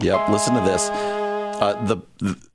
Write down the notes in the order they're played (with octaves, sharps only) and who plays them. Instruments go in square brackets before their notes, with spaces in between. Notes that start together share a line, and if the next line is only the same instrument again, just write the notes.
[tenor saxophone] G#3 [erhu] G#4 [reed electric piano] E5 C6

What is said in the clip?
Yep. Listen to this. Uh, the, the